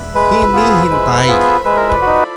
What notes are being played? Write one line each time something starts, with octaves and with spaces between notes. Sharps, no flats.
G#3 B4
B3 F4 G#4
G#3
B3 F4 G#4
G#3 B4
A#4
B4
D#4 F#4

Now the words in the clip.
hinihintay.